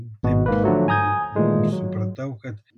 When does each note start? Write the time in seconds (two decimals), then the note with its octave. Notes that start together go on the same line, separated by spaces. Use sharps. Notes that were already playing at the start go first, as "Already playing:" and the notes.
0.23 G#1 B2 F#4
0.46 G#2 A#3 B4
0.64 D3 F3 F#3 A3
0.88 G#5 A#5 D#6 G6 G#6
1.35 A#2 D#3 E3 G#3 A3
1.73 F#3